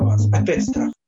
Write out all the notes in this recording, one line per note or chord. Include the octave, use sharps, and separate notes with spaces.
G#2 G#3 C4
A#3 D4
G#3 C4
G#3 C4
C4
A#3 D4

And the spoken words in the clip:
вас. Опять страх.